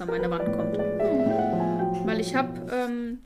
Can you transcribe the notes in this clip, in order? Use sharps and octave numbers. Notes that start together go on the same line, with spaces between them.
A#4
F3 B4
D5
A2
D5
G#3
D5
G#3 E5
E5
A2 G5
F#5
F3
G#5
F#3 G5
F#3
B2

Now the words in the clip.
an meine Wand kommt. Weil ich habe, ähm,